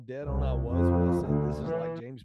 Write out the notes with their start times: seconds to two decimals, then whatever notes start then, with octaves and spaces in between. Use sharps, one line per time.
0.25 C2
0.71 F2
1.24 D2
1.66 E3